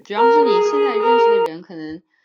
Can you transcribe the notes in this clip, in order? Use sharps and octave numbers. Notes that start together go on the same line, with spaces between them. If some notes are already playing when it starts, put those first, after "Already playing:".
A#4
G#4
G#4
A#4